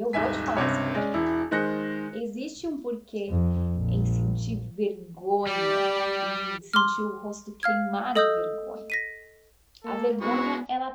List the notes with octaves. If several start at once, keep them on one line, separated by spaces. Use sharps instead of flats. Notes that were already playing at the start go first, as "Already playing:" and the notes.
D#1 C2 G#2 E5 G#5 B6
C#2 G2 C3 C#5
G#3 C#4 D5
E1 E3 E4
D#3 G#3 C5 F#6 A#6 C#7
F2
A#1
G3 G4 D5
C6 D6 F6
F5 F6 G#6
A4 D#5 D#6 E6 G6
A#6 B6 D#7
A#3 A4
G#2 G#3 B3 E4 F#4 C#6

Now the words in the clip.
eu vou te falar esse porquê. Existe um porquê em sentir vergonha, em sentir o rosto queimar de vergonha. A vergonha, ela